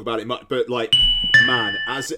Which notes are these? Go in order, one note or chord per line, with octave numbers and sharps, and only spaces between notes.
F#7
A6